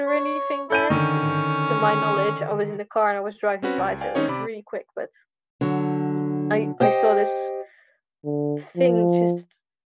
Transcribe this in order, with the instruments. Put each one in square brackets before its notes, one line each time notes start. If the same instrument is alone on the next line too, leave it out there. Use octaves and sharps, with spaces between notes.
[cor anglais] C#5
[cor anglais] E4 [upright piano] A4 G6 D#7
[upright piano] D3 D#3 [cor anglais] C#4
[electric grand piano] C4 C#4 F#4 B4
C#2
D5 F5 G5 G#5
D#3 C4 C#4 D#4 C#5
C3 D5 B5 D6
[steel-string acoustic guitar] D3 F#3
G4 C5 D#5 G5
[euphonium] D3
F3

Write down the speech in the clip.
or anything there, to, Yeah. to my knowledge. I was in the car and I was driving by, so it was really quick. But I I saw this thing just